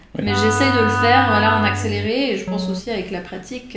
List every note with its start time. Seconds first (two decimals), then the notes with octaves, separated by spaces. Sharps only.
0.27 G2 B3
2.47 F#3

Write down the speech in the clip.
Mais j'essaye de le faire voilà, en accéléré et je pense aussi avec la pratique,